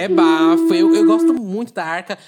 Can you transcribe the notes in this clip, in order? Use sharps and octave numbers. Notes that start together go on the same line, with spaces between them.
F#4
E4
E4